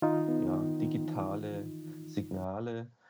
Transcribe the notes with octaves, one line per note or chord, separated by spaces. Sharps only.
D#3 D#4 F4
B3
D#3
D#3
E3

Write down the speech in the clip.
ja, digitale Signale,